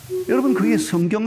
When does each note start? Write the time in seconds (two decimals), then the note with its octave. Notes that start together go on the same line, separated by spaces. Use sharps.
0.10 F#4
0.27 F#4
0.45 F#4
0.61 D#4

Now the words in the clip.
여러분, 그게 성경